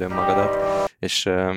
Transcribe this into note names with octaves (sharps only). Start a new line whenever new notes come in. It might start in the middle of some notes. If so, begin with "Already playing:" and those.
G3 D#4 G4 D#5
G2 C5
E3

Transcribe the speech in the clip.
önmagadat, és